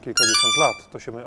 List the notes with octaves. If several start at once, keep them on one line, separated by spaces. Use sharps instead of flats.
F6
G#6
F#6
D6